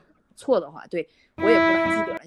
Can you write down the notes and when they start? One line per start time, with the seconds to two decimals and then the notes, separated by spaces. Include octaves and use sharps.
1.41 E4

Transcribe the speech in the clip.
错的话，对我也不大记得了。